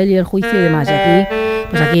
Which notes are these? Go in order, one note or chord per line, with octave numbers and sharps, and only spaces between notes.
A#3
G3
A3
A#3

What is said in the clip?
él y el juicio y demás. Y aquí, pues aquí